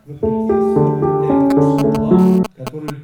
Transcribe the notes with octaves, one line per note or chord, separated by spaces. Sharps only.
A3
G4
D3
G4
C#4
D3
A3
F#3